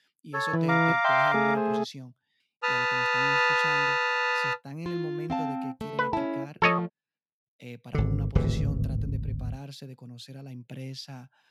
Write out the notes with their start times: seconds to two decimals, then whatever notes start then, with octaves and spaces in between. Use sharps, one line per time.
0.33 A4 C#5
0.53 E3
0.68 F5 A#5 D6
1.04 E5 G5 C6
1.34 A3 G#4
1.56 C5
2.63 B4 A5 D#6 F6
4.86 F4
5.30 C4 F5 A5
5.81 A3
5.99 B4
6.13 C#4 E4 A5
6.62 F3 A3 A4 C#5 D#5
7.95 G#1 D3
8.35 D1 G#1 C3 E3